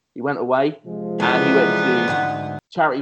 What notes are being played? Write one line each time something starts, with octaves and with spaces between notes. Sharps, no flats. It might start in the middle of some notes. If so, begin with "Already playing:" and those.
C3 F3 G#3
F#2 E3 G3 A3 B3
D2 G#2 F#5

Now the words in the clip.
he went away and he went into charity